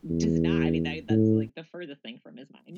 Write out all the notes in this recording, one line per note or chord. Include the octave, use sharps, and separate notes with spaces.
E2
A2